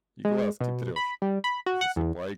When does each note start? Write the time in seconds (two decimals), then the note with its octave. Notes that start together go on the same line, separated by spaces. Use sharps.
0.25 G#3
0.61 B2
0.96 B5
1.22 G3
1.44 B5
1.66 F#4
1.81 F#5
1.96 E2